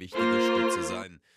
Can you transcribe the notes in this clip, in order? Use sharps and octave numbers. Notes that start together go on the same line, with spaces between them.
A#3 F4 C5